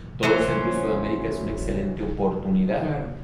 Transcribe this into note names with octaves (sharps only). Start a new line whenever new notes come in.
E3 F#3 C#4 C5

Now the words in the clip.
Todo Centro y Sudamérica es una excelente oportunidad Claro.